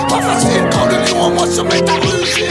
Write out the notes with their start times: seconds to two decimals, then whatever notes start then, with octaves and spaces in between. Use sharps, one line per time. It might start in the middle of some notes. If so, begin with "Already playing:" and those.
Already playing: C#4 G#5
0.09 F#5
0.23 F#5
0.31 A#3 F5
0.46 D5
0.54 C#5
0.67 E5
0.76 A#3 D#5
1.21 F3
1.65 G3 E5